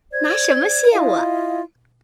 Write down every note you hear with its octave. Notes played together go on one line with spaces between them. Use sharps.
C5 D5 G#6
E4 F4 D#5 F5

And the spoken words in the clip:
拿什么谢我。